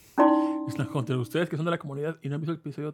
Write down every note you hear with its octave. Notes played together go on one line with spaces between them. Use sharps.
C#4 D#4 E4 D5 C6